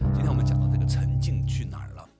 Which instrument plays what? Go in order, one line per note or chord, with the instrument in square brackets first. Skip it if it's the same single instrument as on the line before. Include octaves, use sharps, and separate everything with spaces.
[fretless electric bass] C2 G2